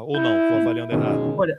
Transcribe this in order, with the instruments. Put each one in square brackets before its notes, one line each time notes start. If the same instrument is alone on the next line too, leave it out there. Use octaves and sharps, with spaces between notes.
[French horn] E4 [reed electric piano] G6
[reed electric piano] B2 D#3 C#4 [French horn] G#3